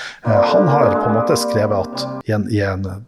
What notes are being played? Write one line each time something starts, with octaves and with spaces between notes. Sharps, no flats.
A#2 G3 A#3
C4
D3 D4
D3 D4
A#3 A#4
G#3 G#4
G#3 G#4
G3 G4
C3 G3